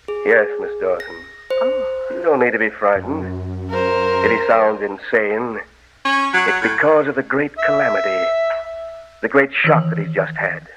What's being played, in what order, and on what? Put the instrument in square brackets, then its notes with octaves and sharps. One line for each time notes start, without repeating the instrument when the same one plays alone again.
[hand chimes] G#4
A#6
C5
[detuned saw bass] F#2
[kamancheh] A#4 C5
[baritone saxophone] C#4
F#3
F#3
A2
[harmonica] E5
[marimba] D#3 E3